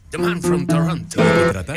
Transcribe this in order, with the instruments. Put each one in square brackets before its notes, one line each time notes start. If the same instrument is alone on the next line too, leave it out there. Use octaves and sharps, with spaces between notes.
[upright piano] F3
F3
E3
[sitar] C3 E3 [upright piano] A3
[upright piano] G#3
F3